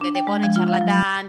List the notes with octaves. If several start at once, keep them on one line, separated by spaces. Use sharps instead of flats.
D4
G5
G#3
F3
F4
F5
F#3